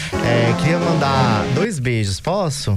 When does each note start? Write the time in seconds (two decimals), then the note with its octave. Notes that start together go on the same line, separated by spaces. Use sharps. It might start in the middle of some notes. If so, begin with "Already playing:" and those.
0.13 E3 G#3 C#4 F#4
0.46 F3 A3 C4
0.80 F#2 C#3 F3 A3 C#4
1.15 C#3 F3 G#3 C4